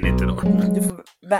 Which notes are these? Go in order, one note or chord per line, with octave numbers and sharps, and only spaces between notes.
B1
F#3 G#3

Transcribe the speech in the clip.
blir 90 dagar. Du får